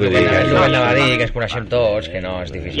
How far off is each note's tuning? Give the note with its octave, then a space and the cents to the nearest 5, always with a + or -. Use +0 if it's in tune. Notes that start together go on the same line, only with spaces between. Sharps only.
D#4 +10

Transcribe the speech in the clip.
Vull dir, que, que anava a dir, que ens coneixem tots, que no, és difícil.